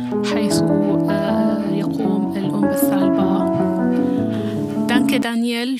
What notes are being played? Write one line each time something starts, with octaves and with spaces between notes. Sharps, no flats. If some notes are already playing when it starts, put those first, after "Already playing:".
Already playing: B2
G#3
D4
E3
D4
E3
E4
A3
D4
E3
C#3
F#3
E4
D3
C#4
C#3
E4
F#3
E4
F#3
B3
C#3
A2
G#3
D3
A3
C#3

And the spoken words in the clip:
حيث آه يقوم الأم بالسالبا Danke Daniel